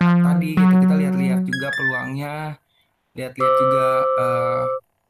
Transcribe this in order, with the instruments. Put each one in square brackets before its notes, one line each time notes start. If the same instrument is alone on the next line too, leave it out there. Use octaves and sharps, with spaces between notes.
[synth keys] F3
F#3
G#6
A6
[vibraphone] C5 D6 E6